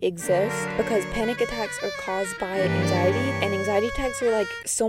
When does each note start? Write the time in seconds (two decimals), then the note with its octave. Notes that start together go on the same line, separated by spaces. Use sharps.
0.20 D3 F#3 A#3 D4 G4
0.49 A#4
0.67 B4
0.78 C#5
0.93 C#5
1.13 C#5
1.22 B4
1.37 C#5
1.51 D5
1.66 B4
1.80 D5
1.95 C#5
2.10 B4
2.24 A#4
2.38 E4
2.53 G2 E3 A#3 D4 F#4 G4
2.67 B4
2.83 D5
2.97 C#5
3.11 C#5
4.22 G4
4.28 A#4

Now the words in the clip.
exist because panic attacks are caused by anxiety and anxiety attacks are like so